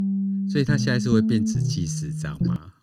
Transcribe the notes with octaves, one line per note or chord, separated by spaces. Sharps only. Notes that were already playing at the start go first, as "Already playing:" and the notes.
Already playing: G3
B2 G#3
A3
B2 D#3
B2 F3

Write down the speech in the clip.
所以他现在是会变只记十张吗？